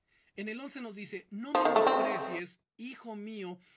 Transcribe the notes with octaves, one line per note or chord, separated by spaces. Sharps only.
F3
D#3
A3
C4